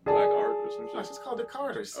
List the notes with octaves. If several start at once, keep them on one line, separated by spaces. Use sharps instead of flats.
G#4 D5 A5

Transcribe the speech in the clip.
Black Art or some shit? it's called the Carters.